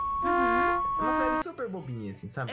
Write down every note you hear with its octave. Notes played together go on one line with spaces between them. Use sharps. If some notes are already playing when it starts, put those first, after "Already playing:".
Already playing: C#6
F4
D#4